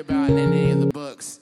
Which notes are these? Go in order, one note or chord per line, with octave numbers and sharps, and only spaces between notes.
C#4
C#3 A#4
F3
C#3